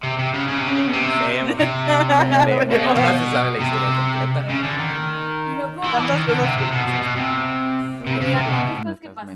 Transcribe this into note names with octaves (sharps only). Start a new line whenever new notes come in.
C3
C3
C#3
C#3
C3
C#3
B2
C3
C3
B2
B2
C3
C#3
D3
D#3
E3
E3
D#3
D3
C3
C3
B2
B2
B2
C3
C3
C#3
C3
B2